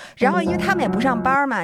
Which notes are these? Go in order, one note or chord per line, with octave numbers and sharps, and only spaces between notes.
G3
F#3
C#2 F3
F#3